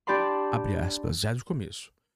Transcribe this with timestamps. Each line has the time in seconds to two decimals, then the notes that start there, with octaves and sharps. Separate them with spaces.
0.07 D4 G4 D5 A5 B5 C6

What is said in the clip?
Abre aspas, já de começo.